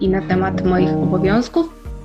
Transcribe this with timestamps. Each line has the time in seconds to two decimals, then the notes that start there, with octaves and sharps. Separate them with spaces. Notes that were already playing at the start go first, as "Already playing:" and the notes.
0.08 D#3
0.31 F#2
0.55 F#2
0.78 D#3
1.02 D#3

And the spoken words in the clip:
i na temat moich obowiązków.